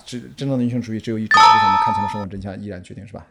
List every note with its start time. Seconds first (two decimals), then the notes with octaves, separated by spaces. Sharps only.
1.31 A6
1.34 D#6
1.37 A5
1.40 E6
1.43 A#5